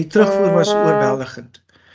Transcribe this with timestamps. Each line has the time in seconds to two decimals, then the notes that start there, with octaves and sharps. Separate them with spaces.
0.18 G3
0.67 G#3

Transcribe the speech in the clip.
die terugvoer was oorweldigend.